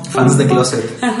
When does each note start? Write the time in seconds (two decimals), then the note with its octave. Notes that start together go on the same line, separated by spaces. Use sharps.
0.15 G4
0.21 C3 D#3 F#3 A#3 F#4
0.51 F#4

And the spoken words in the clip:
fans de closet.